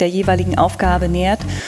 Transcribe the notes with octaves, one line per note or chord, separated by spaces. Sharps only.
F#1 C2
C#2
F#1 D4